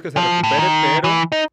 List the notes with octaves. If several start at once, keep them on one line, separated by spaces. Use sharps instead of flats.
F3
A2
D#3
E3
D#4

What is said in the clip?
que se recupere, pero